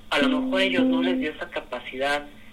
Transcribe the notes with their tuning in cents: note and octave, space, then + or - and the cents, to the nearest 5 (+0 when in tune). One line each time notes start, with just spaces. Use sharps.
C4 -15
C4 -15